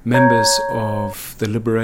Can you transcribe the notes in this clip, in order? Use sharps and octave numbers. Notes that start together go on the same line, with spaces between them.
C#5 A#5 G6 G#6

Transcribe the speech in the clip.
Les